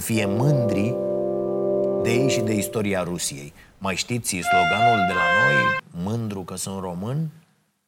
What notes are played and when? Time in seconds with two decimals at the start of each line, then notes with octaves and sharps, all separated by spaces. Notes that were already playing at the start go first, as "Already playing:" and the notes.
0.15 C3 G3 F4 B4 D5
4.44 F5
5.12 C5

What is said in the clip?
fie mândri de ei și de istoria Rusiei. Mai știți sloganul de la noi, mândru că sunt român?